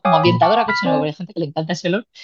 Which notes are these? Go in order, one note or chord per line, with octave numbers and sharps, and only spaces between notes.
C#5 F5 G5 G#5 D6 D#6
A#2 B5
F5 F#5 A5 C#6 D6
B5 F6 B6
C4 C5 D5 G#5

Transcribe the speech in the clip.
Como ambientador a coche nuevo. Hay gente que le encanta ese olor,